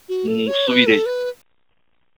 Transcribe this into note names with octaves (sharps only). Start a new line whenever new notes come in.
F#4
A4
C#5
B4
A4
B4